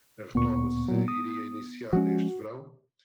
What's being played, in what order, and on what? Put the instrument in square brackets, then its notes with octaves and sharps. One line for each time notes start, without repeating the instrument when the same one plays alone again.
[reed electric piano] D2 A#2 C#6 [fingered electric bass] B3
[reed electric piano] A#2 F#3
D#6
[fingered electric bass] F3 G#3 C#4 [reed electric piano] F#4